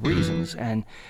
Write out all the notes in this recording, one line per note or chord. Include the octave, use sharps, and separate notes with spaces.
D3
F#2
E3